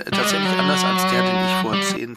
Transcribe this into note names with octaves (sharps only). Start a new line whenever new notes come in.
G3
G#3
G3
F#3
G3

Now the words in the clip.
äh, tatsächlich anders als der, den ich vor 10,